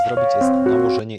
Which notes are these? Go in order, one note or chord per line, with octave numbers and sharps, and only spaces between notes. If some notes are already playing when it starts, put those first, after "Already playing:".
Already playing: F5
C#5
C4
F#4